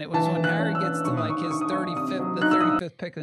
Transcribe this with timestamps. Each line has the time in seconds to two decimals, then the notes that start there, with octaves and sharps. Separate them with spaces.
0.14 E3 A5
0.37 E3
0.44 F#6
0.59 C#4
0.75 E6
0.83 C#4
1.05 D#3 C#6
1.17 D#6
1.28 D#3 C#6
1.51 D#3 C#6
1.61 D#6
1.71 D#3 C#6
1.96 C3 D#6
2.19 F#3
2.42 D#4 F#6
2.51 E6
2.61 D#6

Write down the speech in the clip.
It was when Harry gets to like his thirty fifth, the thirty fifth pick in